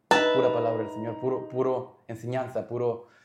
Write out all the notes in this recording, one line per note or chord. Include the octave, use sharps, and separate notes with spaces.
D#4 B4 E5 A5 A#5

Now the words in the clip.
pura palabra del Señor, puro, puro enseñanza, puro...